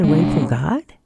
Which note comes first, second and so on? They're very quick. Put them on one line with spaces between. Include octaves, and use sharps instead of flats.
G#3 D4 C3